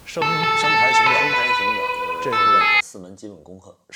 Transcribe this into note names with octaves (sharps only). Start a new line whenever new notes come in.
A4
A4
A4
B4
A4
G#4